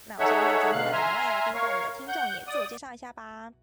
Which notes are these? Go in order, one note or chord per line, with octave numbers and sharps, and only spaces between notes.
D#4 G#4 A4 C#5 E5 F#5
B2 D3 F5 F#6
E5 G#5 A#5 C6 F6
A#4 C#5 F5 C#6
F#5 G6
D5 D#6